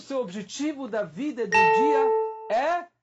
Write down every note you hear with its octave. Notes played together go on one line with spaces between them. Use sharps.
A4 A5 A#6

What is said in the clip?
seu objetivo da vida do dia é